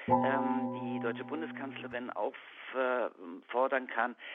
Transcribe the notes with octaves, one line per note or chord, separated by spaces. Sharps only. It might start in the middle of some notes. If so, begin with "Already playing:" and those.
B2 C5 G5 A5 B5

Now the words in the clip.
ähm, die deutsche Bundeskanzlerin auffordern kann,